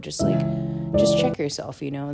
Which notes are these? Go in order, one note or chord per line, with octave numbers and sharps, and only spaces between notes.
C#2 C#3 E3 E5
C#2 C#3 E3 D5
B4